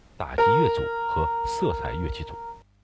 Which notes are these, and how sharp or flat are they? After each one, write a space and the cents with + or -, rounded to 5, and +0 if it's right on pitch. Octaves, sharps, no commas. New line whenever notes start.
A#4 -10